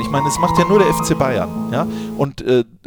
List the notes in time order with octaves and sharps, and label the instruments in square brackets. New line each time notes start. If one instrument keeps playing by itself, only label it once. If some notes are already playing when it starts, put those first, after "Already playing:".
Already playing: [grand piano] A2 E3 A3 C6 C#6
A2 A#5
B5
E3
C6
A3
D6
E3 D#6
G#3
A2
A2